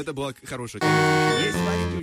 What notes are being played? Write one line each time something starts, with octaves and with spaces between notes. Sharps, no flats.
D#3 F#4
A6
F2